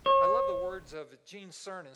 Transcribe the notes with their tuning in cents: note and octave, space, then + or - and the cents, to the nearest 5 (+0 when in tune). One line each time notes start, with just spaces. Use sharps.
C#5 -40